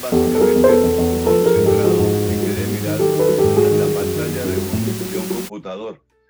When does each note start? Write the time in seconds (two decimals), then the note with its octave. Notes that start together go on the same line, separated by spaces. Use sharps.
0.12 E2 G4 A4
0.27 E2
0.35 A4
0.41 F#3 G#4 A#4
0.56 E2
0.64 C5
0.69 B2 A4 B4
0.83 E2
0.98 E2
1.12 F#3
1.26 F3 A4 B4
1.42 F3 G#4 A#4
1.55 G#2
1.66 G#2 G4 A4
1.84 F3 F#4 G#4
1.99 G#2
2.14 F3
2.28 G#2
2.43 F#3
2.56 G#2
2.71 F#3
2.86 D#3
2.99 F#3 G4 A4
3.14 D#3
3.19 A4 B4
3.29 F#3
3.38 G#2 G4 A4
3.57 F#3 F#4 G#4
3.71 D#3
3.86 F#3
4.00 F#2
4.15 D#3
4.29 F#2
4.44 F#2
4.57 F#3
4.73 A2
4.87 F#3
5.01 F#3
5.15 F#3
5.30 F#3